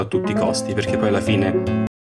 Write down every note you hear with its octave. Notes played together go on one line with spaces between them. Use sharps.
F#3
G#3
A3
A2 C4
A2 C4
A2 C#4
F#3
A2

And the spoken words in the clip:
a tutti i costi, perché poi alla fine